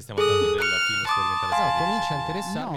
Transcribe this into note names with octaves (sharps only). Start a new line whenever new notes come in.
G#4 A4 D#6 F#6
F6 F#6 C#7
A5 C6 D6 D#6
F5 G#5 C6